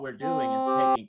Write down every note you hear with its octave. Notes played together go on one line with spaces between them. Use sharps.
C4
G4